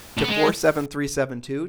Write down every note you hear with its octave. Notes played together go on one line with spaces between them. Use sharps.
A2
B3
G#3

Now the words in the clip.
to 47372.